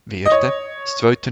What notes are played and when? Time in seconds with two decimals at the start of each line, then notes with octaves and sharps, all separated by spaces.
0.26 D#5
0.32 C#5